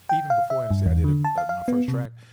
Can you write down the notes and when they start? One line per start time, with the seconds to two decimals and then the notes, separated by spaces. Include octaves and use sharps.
0.09 G5
0.30 F5
0.50 E5
0.71 G2
0.86 E2
1.04 D3
1.24 A5
1.38 F5
1.49 F5
1.68 B3
1.88 C3